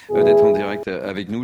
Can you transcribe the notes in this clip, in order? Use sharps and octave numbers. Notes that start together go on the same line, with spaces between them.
E2 B2 A3 E4 G#4